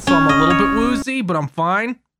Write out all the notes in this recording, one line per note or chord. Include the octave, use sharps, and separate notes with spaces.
C#4
D#5
C#5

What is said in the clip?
so I'm a little bit woozy, but I'm fine.